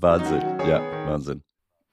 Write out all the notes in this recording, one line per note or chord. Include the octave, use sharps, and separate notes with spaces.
F#3 C#4
D#4
D#3 F#4
F#3 C#4
D#3 G#4 C#5
B3
D#3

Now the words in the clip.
Wahnsinn. Ja, Wahnsinn.